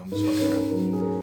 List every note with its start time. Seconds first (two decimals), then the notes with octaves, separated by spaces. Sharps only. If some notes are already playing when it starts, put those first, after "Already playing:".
0.12 G#2 B4
0.27 C#5
0.41 C#4 B4
0.57 A#4
0.71 F#3 A#4
0.93 G#4
1.01 A#4